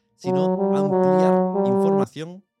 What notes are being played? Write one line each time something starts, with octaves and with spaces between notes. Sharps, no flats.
F#3
G3
F#3
G3